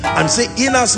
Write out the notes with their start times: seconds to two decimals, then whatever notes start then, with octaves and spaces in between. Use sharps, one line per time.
0.04 E4 G4 G#4 A#4
0.19 A3 D#4 G#4 A4
0.34 E3
0.68 F#5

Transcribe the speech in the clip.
and say, in as